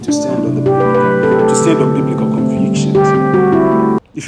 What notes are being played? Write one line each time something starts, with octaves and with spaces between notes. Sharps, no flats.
A3 D4
F#3
E4
C3
C3 G4
B4
A3
B4
F#3
C4 A4
G4
A3 A4
D3
D3
C4
A3
C4
G3
D3
D3 G4
C4 G4
G3 F#4
C4 E4
A3